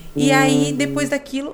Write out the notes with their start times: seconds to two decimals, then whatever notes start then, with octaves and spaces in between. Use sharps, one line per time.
0.16 D3
0.77 C#3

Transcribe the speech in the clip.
E aí, depois daquilo.